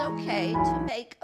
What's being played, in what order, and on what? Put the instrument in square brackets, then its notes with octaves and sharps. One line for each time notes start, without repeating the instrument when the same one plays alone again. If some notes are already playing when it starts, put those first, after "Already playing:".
Already playing: [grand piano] E3 [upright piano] A#5 C#6
[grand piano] G#3
E3
[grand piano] B1 [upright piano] G#5 B5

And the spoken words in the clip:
okay to make